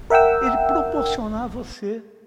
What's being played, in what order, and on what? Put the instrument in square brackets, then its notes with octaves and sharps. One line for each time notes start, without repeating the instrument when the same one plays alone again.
[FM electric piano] A#4 E5 F#5 G5 E6